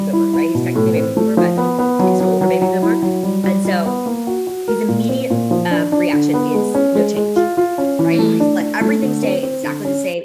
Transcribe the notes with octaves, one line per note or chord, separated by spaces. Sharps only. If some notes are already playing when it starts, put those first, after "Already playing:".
Already playing: G3
E4
E4
B2
A2
C4
A3
F3
B3
B3
F#3
F#3
F#3
F#3
E4
F#3
G3
G3
G3
B3
A#3
F#4
F#4
A#4
A#2
C4
A#2
F3
D4
D4
D3
B3
G#3
C#4
G#3
G#3
F4
F4
C#4
E3
A3
D4
D4
A3
D3
C4
C4
D3
C#4